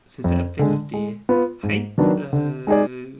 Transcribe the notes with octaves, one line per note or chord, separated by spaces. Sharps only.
F2
D3 G#3
G#3
B3 F4
G#2
D#3 F#3 B3 D4
D3
G#3 D#4 G#4 D5